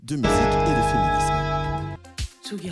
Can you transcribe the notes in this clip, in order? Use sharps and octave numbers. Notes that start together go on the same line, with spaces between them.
G1 E2 G#3 A#3 D4 E4 G#5